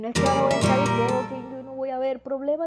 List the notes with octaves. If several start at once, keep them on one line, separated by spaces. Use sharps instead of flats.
F2 C#3 G3 A#3 A#4
D5
E5
A#2 G3 A#3 C#5
A#4
A4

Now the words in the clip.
no es que ahora voy a estar y que, ok, yo no voy a ver problema,